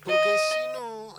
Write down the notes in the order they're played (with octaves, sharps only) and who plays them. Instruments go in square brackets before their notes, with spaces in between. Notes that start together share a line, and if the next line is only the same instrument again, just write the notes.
[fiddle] D#5